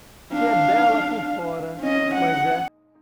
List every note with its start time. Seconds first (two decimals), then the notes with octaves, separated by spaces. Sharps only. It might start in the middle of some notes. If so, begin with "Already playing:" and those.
0.32 D4 F5
1.81 C#4 D#5
2.15 F#5